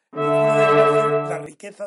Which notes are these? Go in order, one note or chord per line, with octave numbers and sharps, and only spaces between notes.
D3 E5